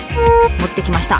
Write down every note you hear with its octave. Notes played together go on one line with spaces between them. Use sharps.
A#4